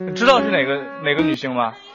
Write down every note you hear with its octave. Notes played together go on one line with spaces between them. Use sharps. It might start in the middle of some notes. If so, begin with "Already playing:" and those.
Already playing: F#3
C#4
D#4